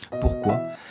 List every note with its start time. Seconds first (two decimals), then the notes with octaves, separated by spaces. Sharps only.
0.12 B2 D#5
0.30 B2
0.43 F#5
0.49 E3 E5